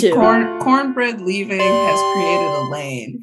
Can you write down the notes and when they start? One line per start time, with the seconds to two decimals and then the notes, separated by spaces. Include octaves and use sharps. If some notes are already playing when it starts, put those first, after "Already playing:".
0.20 A3 F4 F#5
1.59 G4 D5 C6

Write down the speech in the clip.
too. corn Kornbread leaving has created a lane